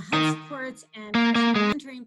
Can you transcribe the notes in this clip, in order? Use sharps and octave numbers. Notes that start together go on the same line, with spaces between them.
D#3
A#3
A#3
G#3